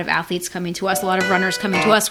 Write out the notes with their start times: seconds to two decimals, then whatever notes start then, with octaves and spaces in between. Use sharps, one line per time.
0.92 D5 F#5
1.20 B4
1.73 D#3 F4 C#7 E7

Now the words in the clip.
of athletes coming to us, a lot of runners coming to us